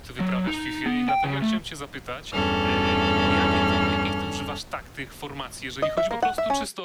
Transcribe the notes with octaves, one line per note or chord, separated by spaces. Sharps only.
F#3
D#4
B3
G5
C#3
A3
E2 G2 C#4 A4 F6
D#5
E5
A#3
F#5
E5
C#4